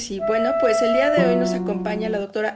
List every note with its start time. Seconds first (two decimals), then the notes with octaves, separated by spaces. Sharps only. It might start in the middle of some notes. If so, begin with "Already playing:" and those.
0.19 E5
1.17 F#3 F4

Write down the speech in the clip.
sí. Bueno, pues el día de hoy nos acompaña la doctora